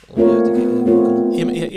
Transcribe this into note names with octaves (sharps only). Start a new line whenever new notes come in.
A3 A#3 C4 F4 A#4 C#5
B3
A3 B3 C4 F4 A#4 C#5